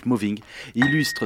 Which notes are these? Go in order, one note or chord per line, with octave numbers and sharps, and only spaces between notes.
A#6